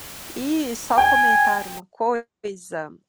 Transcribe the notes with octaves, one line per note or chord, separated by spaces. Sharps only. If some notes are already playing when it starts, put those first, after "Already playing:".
G5 G#5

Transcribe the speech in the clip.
E só comentar uma coisa,